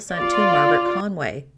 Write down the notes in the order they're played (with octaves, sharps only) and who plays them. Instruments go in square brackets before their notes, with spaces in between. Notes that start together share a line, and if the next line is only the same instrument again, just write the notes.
[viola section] F4 D5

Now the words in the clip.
sent to Margaret Conway,